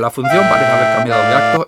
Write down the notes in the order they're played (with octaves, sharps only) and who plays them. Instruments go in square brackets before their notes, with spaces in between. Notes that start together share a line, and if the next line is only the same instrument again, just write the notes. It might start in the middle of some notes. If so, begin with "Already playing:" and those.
[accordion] F5
[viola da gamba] A2 [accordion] E5 G5
[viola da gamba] A2 [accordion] D5 F5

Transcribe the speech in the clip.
la función parece haber cambiado de acto